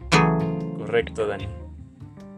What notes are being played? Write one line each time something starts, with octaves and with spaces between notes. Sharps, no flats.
C#3 E3 F#3 A3 G#4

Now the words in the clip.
Correcto, Dani.